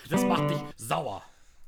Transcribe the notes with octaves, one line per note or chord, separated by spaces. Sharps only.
G3 B3
D3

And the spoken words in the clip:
Das macht dich sauer.